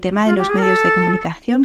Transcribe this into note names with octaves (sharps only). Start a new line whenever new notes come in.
F4
G4
G#4
A#4
A4